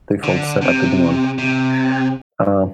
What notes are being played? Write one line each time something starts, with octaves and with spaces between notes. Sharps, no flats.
D3
C3
C3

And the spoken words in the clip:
default setup it won't. Uh,